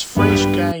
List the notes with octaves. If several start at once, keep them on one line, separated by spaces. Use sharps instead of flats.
G2 B3 G4 B4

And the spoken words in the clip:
French guy